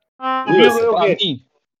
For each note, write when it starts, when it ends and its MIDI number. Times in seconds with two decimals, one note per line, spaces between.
0.22 0.40 60
0.47 0.75 80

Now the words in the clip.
O pra mim,